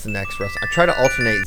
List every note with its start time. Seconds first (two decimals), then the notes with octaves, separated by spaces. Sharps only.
0.08 E7
0.25 D6
0.41 B6
0.57 A6
0.72 F7
0.89 F#6
1.05 D7
1.21 A6